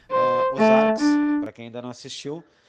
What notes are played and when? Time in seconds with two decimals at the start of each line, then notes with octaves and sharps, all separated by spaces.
0.11 C5
0.58 A3
1.00 D4